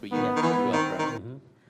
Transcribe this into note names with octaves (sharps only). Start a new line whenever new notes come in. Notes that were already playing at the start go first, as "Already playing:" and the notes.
D#3 B3
D#3
E3 B3
D#3 C4
D#3